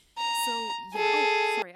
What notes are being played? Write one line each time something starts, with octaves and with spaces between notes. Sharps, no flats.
A#5
G#4 A4